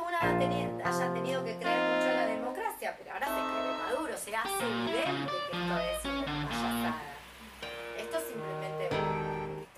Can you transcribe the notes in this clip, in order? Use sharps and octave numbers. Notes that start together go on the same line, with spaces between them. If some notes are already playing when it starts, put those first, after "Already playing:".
A#1 A#2 F4 A5
C3 F3
C4 D#4 F4
A3 C4 D#4 E5
G4
A#2
E4
C#3
D5
F3
D#5
C#4
D3
A#2
A#4 D5 G5
D#3
E1 D#3 G3 G#3 A4 G5 A#5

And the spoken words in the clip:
uno haya teni- haya tenido que creer mucho en la democracia, pero ahora se cae de maduro, se hace evidente que esto es una payasada. Esto es simplemente un,